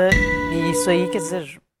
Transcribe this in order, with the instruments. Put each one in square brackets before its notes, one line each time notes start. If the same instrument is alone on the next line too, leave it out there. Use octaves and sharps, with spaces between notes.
[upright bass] E3 D4 [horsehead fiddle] B4 [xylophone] B6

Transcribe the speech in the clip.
e isso aí, quer dizer,